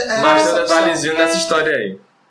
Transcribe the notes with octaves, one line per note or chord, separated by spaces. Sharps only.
D#4
E4
E4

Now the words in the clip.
é Mas tem um detalhezinho nessa história aí.